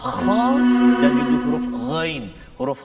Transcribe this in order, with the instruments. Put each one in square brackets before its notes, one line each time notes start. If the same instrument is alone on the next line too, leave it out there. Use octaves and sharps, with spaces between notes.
[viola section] B3 F#4